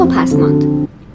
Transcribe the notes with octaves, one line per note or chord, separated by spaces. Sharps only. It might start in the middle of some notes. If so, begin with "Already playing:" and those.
Already playing: F2 C4
D3